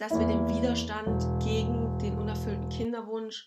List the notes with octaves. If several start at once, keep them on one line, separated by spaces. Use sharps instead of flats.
E2 A#3 E4
E1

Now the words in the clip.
dass wir den Widerstand gegen den unerfüllten Kinderwunsch